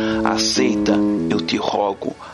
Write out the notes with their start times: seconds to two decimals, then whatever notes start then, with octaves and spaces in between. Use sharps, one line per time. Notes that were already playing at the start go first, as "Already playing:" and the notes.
Already playing: A2
0.56 G#2
0.87 G#2
1.18 E2